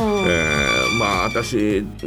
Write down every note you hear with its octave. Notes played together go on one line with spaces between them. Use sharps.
D6 D7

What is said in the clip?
えーまあ私